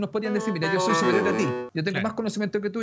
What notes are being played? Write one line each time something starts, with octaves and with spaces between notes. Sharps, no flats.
B3
A3
G3
F#3
E3
B2
A2
F#2
A2
B2